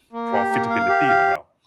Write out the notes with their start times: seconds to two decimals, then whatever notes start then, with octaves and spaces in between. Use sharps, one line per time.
0.13 A#3
0.32 G4
0.51 A#3
0.70 F5
0.89 G4
1.08 F5